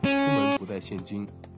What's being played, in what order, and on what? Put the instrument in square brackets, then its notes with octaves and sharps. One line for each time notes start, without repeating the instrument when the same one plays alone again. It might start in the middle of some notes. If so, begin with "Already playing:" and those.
[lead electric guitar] C#4